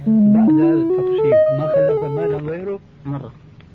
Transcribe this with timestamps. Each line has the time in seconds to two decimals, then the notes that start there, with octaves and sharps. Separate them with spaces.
0.06 A3
0.19 G#3
0.34 A3
0.48 D#4
0.62 E4
0.90 F#4
1.18 A4
1.32 D#5
1.46 D#5
1.60 D#5
1.74 C#5
1.89 A4
1.97 G#4
2.02 A4
2.17 G#4